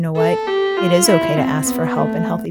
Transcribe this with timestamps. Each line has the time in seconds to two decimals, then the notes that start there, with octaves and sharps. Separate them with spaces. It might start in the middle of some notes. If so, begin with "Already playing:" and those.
0.16 A4
0.47 G4
0.77 F4
1.07 E4
1.37 C4
1.67 B3
1.97 A3